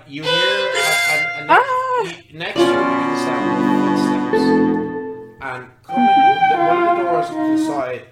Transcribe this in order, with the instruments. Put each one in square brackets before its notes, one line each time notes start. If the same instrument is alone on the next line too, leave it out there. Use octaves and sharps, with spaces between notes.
[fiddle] B4 C5
F5
[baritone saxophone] B2 [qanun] C#4 F4 D5
[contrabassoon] G1
[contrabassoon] F1 [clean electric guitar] A4
[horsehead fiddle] G5
F4
D#4